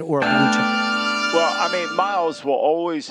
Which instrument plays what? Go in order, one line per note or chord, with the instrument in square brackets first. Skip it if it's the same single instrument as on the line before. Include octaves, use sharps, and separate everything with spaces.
[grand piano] A3 B3 D4 [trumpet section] D5 [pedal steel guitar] G5 A5 F#6 [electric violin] F6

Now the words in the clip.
or a blue chipper. Well, I mean, Myles will always.